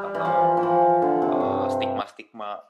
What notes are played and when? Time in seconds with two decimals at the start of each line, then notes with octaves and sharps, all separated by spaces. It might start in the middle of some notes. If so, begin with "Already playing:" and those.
Already playing: G3
0.15 E3
0.25 F3
0.57 E3
0.63 F3
1.02 D3
1.22 C3
1.40 G2